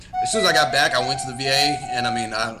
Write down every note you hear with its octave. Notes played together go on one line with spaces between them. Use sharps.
F#5
E5
F#5
F5
G5
F#5
G5
F5
F#5
G5
F#5